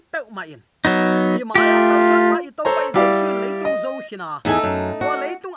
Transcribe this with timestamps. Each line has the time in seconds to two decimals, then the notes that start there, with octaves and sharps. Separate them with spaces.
0.85 F#3 B3 D#4
1.55 A3 F4 G4
2.65 A4 C5 C#5 A#5
2.94 G3 E4 G4 D5 F5
3.65 D#5
4.45 E2 A3 D#4 G#4 G#5
4.64 F#2
5.01 F#4